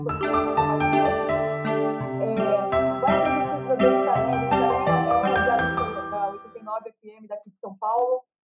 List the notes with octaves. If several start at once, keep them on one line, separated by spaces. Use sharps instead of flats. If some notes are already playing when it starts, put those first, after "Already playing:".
Already playing: D3
E6
A3 D4 G4
D6
D3 A5
G5
A3 D4 G4
D5
D3 E5
A3 D4 G4
C3
G3 C4 G4
C3 E5
G3 C4 G4 E5
G5
C3
G3 C4 G4 E5
C3 E5
G5
G3 C4 G4 A5
C6
E3 D5
D6
G3 C4 G4
G6
E3 G6
D6